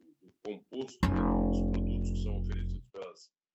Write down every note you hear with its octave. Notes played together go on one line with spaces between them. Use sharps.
F1 C#4